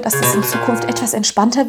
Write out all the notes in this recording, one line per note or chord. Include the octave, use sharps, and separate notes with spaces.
C#3
B2
C3
B2
A#2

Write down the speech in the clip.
dass das in Zukunft etwas entspannter